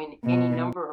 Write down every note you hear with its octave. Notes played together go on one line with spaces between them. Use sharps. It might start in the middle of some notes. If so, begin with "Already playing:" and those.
B2